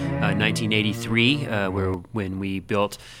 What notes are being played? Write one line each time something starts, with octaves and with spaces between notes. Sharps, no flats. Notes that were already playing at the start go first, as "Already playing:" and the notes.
Already playing: E2 C#3 E3
A#2
F#2